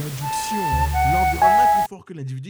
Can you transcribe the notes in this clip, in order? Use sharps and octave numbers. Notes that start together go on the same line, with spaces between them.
A5
D2
F#5
E5 G#5